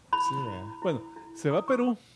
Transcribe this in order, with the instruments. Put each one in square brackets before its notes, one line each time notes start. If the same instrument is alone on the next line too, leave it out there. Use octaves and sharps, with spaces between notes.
[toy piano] E4 B5
E4
E4
E4
E4 D#6
C#6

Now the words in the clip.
Sí, vea. Bueno, se va a Perú,